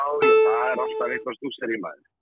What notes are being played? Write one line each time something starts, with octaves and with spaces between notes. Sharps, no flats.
A4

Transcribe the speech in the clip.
já, það er alltaf eitthvað stúsir í maður.